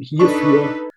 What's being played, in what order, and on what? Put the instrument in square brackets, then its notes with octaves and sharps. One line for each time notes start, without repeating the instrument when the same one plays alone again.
[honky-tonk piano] D4 C#6 [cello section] D#4 A4 B4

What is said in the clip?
hierfür